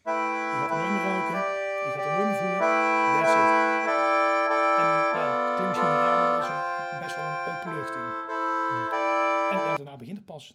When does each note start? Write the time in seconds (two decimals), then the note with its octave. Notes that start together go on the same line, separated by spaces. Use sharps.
0.06 A3 E4 B4 E5 G5
0.70 A3 E4 B4 E5 G5
1.33 G4 D5 G5
1.96 G4 D5 G5
2.59 A3 E4 B4 E5 G5
3.23 A3 E4 B4 E5 G5
3.85 E4 A4 D5 G5
4.49 E4 A4 D5 G5
5.12 B3 F4 A4 D5
5.75 B3 F4 A4 D5
6.39 F4 C5 G5
7.02 F4 C5 G5
7.65 E4 A4 C5
8.28 E4 A4 C5
8.91 E4 A4 D5 G5
9.54 E4 A4 D5 G5